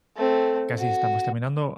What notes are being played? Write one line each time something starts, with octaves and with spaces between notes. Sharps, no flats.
A3 C4
F#4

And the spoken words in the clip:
Casi estamos terminando.